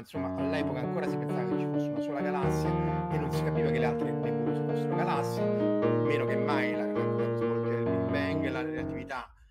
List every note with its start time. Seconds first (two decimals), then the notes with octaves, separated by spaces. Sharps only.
0.15 F#2
0.38 F#2
0.60 D3
0.83 F#3
1.06 D3
1.29 F#3
1.51 D3
1.74 D4
1.96 D4
2.19 F#3
2.43 D#2
2.65 F3
2.87 F3
3.10 D#2
3.33 D#2
3.55 A#3
3.78 A#3
4.01 D3
4.23 A#3
4.46 D3
4.69 A#3
4.92 F3
5.14 A#2
5.37 G#3
5.60 D#4
5.82 A#2
6.05 A#2
6.27 G#3
6.50 D#4
6.73 G#3
6.95 A#2
7.18 A#2
7.41 A#2
7.63 A#2
7.86 F#2
8.09 F#2
8.31 D#3
8.54 D#3
8.77 F#1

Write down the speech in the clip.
insomma all'epoca ancora si pensava che ci fosse una sola galassia e non si capiva che le altre nebulose fossero galassie, meno che mai la, la, la cosmologia del Big Bang, la relatività